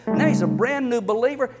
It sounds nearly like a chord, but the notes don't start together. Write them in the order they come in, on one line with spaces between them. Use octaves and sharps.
A3 G3 D#4 C#3